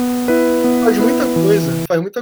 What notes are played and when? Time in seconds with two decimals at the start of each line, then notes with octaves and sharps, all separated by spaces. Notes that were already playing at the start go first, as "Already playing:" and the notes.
Already playing: B3
0.28 E4 B4
0.64 B3
1.00 E4 B4
1.36 E3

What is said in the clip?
faz muita coisa. Faz muita.